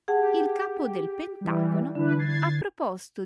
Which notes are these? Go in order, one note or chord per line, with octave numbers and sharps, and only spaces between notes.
G4 G#4 F#5 A5
E3 G3
D3 D4 E4 B4
G#6 A6 C7